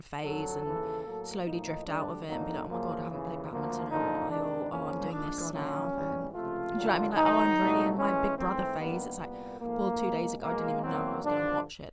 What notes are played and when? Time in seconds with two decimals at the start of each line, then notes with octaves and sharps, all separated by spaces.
0.24 F2 D3 F#3 A4
0.65 D#2 C#3 E3
1.06 A2 F#3 A#3
1.47 A2 F3 A#3 D#4
1.87 D2 D3 G3 D4
2.28 F2 D3 F#3 A#3 D#4
2.69 F#2 C#3 F3 A#3
3.09 D#2 C#3 E3
3.50 D2 D3 F3 A#3
3.91 F#2 D3 F3 A#3 D#4
4.31 E2 C3 D#3 G#3 D4
4.72 F2 C#3 F3 A#3 C#4
5.13 A#2 F3 G#3 D4
5.53 A#2 F#3 A#3 C#4
5.95 G#2 E3 G3
6.35 C#2 C3 F3 A3 F4
6.76 D#2 D3 F#3
7.17 G#2 D#3 F#3 D#4
7.58 C2 A#2 F#3 A3
7.98 A2 E3 G#3 C#4
8.39 G#2 E3 A3 C4
8.79 G2 D#3 G3 A#3 B3
9.20 C2 A#2 G3 A#3 B3
9.61 G#2 F3 A3 A#3
10.02 C2 B2 G#3
10.42 C2 B2 G#3 A#3
10.83 E2 B2 F#3 A#3 C4
11.24 G2 D3 F3 D4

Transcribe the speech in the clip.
phase and slowly drift out of it and be like, Oh my god, I haven't played badminton in a while, oh I'm doing Oh, this God, I now. haven't. Do you know what I mean? Like, oh, I'm really in my Big Brother phase. It's like, well, two days ago, I didn't even know I was going to watch it.